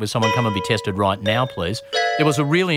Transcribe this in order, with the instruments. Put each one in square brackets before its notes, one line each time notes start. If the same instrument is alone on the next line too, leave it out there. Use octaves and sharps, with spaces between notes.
[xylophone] A#4 C#5 B5 B6 D#7
C#5
A4 B4 D5 F5 G#6 B6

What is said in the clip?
with someone, come and be tested right now, please. There was a really